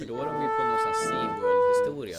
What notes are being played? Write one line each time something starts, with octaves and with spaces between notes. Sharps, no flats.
C2 B2 B3 D4 A4
E2 C3 F3 A3 D4
B4